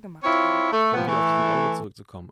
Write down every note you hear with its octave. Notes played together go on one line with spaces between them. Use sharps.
C4 E4 F4 C#5
A3
C3 F3 B3
E3 A3